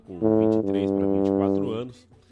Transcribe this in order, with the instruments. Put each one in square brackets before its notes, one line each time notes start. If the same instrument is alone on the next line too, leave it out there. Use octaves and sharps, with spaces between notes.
[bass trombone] A2
G2